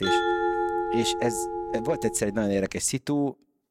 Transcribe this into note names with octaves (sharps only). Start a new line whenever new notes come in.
F4 A4 G#5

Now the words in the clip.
és, és ez volt egyszer egy nagyon érdekes szitu,